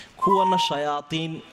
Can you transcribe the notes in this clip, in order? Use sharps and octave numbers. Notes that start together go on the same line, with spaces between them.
C6
B5
A#5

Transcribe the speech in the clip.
kuwana shayaaiin